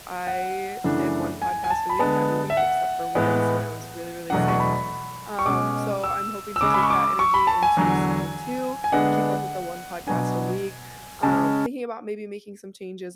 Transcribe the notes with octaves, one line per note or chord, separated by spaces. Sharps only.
F#5
F#2 C#3 E3 A3 D4
G#5
G#5
A5
B5
D3 G#3 B3 A5
E5
F#5
A2 E3 G#3 B3
E2 B2 F#3 A3 D4 F#5
C#6
B5
C#6
B2 G#3 C#4 D6
E6
E6
C#3 G#3 C#4 D6
B5
C#6
D6
C#6
B5
A5
G#5
E2 D3 F#3
G#5
D3 G#3 B3 D4 F#5
B2 F#3 B3 D4 G#5
C#3 G#3 C#4 A5